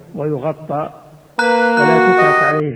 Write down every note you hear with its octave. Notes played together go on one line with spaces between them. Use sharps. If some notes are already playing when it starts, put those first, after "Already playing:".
A#3 B4 A#5 F#6
F#4 F#6
G4 D#5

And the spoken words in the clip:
ويغطى ولا تترك عليه